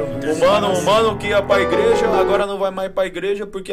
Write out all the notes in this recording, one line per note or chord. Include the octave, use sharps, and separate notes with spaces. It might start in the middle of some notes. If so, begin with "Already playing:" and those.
Already playing: E3 C#5 E5
C#3
D2
D3
E1
E1
E2 B4 D5
A4 C#5
F#3
G#4 B4
F#3
F#4 A4